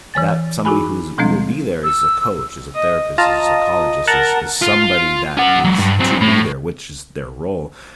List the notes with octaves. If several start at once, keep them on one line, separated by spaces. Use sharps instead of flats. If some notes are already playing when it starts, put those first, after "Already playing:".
E3 C#5 G#5 A6
D#4 E4 F#4 G#4 G#5 B5
B2 F3 G3 G#3 C4 D4
E6
D#5
F4 D#5 A5 A#5
A#4 F#5 A5 A#5
F4
C#4 F#5
F#3 G#3
G2
F#3 C4
A2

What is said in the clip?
that somebody who will be there is a coach, is a therapist, is a psychologist, is is somebody that is to be there, which is their role.